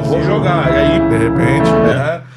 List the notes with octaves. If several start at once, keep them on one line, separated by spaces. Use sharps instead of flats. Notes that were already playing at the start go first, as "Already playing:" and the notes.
Already playing: D2 C#3 E3 A3
D2
C#3 E3
C#2 E4
C#3 E3
C#2
C#3 E3
E2 A3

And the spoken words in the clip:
Vou jogar. E aí. De repente. É. né?